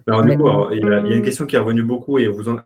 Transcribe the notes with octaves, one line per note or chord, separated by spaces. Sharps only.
D3
G#3